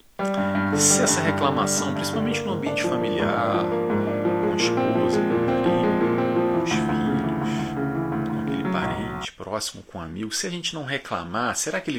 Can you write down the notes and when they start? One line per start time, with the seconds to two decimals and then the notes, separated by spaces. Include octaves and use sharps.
0.19 G3
0.37 G2
0.55 G2
0.72 D3
0.90 G3
1.08 G2
1.26 G2
1.43 D3
1.60 G3
1.78 G2
1.96 G2
2.13 D3
2.31 A#3
2.48 G#2
2.66 D4
2.84 F3
3.02 A#3
3.19 G#2
3.37 D4
3.54 F3
3.72 A#3
3.90 G#2
4.07 D4
4.25 F3
4.43 G#3
4.60 A#2
4.77 C4
4.95 F3
5.13 G#3
5.30 A#2
5.48 C4
5.66 F3
5.83 G#3
6.01 A#2
6.18 C4
6.36 F3
6.54 E3
6.71 D2
6.89 D2
7.06 C#3
7.24 E3
7.41 D2
7.59 D2
7.76 C#3
7.95 E3
8.12 D2
8.29 D2
8.47 C#3
8.65 F#3
8.82 B1